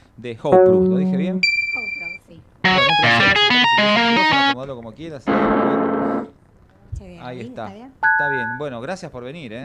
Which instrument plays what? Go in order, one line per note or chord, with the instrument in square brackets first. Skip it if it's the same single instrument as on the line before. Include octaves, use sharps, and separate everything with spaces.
[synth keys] F#3
D7
[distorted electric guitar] F#3
C#5
G#5
A#2
G3
G#4
B3
A#5
G#3
A#3
D#4
C#4
[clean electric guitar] G#2 C#3 F3 G#3 A3
[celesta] A5 F#6 G#6